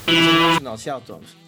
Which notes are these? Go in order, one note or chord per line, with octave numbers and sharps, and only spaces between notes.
E3